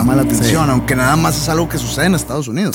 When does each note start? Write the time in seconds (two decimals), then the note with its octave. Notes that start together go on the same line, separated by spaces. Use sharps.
0.04 B1 A#2 E3 D4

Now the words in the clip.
llama la atención, Sí. aunque nada más es algo que sucede en Estados Unidos.